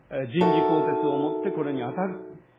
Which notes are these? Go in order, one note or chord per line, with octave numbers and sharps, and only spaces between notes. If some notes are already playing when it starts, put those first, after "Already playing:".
D#4 F#4 A4 A#4 E5